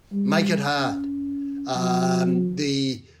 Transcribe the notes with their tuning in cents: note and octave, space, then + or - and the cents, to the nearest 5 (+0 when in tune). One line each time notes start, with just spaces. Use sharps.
G3 +35
C#4 +20
F#3 -40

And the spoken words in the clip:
Make it hard. Um, the